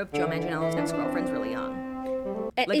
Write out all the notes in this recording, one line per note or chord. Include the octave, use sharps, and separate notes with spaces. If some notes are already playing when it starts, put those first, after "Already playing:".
D3
E3
E3
D4
D4
C4
G3
A3